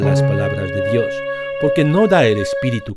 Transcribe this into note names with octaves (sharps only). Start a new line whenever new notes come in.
C#3 G#4 C#5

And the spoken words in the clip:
las palabras de Dios, porque no da el Espíritu